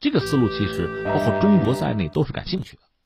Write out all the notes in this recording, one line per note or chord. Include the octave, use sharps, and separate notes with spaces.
A1 G4
G2 D#5 E5 A#5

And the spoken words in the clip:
这个思路其实包括中国在内都是感兴趣的。